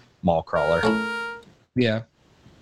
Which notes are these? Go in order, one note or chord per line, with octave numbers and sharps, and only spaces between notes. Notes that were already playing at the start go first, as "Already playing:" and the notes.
A#4
A3 C#4 E4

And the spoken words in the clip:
mall crawler. Yeah.